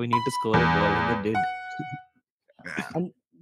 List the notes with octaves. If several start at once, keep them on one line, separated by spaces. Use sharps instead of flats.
B5
E2
F#5